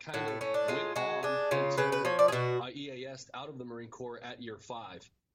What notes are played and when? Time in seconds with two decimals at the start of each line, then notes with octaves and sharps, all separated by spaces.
0.14 A2 F#4
0.28 A3
0.41 A2 C#4
0.54 D4
0.68 G#3 F4
0.96 G#3 F#4
1.23 G#3 D4
1.51 C#3 F4
1.77 C#3 B4
1.92 B4
2.05 F3 C#5
2.19 D5
2.28 G#4
2.32 B2 F#4